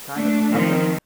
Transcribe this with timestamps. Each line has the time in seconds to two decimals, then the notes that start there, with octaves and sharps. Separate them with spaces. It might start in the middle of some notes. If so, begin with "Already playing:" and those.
0.17 A3 D4
0.51 D#3 F3 C4